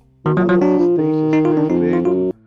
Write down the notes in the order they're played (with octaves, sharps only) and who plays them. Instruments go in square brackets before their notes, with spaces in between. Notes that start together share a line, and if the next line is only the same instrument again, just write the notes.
[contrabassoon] B2 [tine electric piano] D#3
[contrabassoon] A#2 [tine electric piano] F#3
[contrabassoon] F3 [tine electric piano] F#3
[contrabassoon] F#3 [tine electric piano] D4
[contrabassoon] F3
D#3
[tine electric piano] D#4
F4
D4
[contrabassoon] F2 [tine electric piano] D#4
[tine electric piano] F4
[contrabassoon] F#2 [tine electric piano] F4